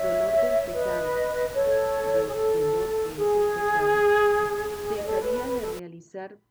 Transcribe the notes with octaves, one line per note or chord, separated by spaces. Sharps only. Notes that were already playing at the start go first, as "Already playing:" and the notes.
Already playing: C#5 E5
B4 D#5
A4 C#5
G#4
A4
G#4
G#4
D#5
A4 C#5
B4
A4